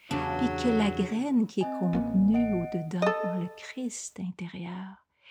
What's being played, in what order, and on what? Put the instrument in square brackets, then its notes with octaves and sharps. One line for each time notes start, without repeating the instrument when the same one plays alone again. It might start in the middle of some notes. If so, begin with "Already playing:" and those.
[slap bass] E2 G2 B3 [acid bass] C#3 [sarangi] F#3 [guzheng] D4
[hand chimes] C4 D#5 G#5
[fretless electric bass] A1 A#3 B3
[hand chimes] D#5 F#5 D7
[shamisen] A4 D#5